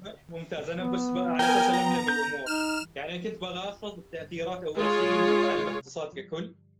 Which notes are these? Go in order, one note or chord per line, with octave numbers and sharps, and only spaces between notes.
B3
A#4 G5 G#5
A#5
G6
D#4 F6 E7
G#3 F4 C#5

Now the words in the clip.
ممتاز أنا بس على أساس ألملم الأمور. يعني أنا كنت بغى اخذ التاثيرات أول شيء على الاقتصاد ككل